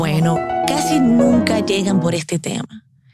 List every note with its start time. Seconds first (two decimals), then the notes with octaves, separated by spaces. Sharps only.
0.21 A#2 F#5
0.36 E5
0.43 A#2
0.49 F#5
0.63 E3 G#5
0.77 F#5
0.84 E3
0.91 E5
1.06 C#3
1.19 C#5
1.25 F#2
1.33 D#4
1.46 A#2
1.67 A#2
1.88 B2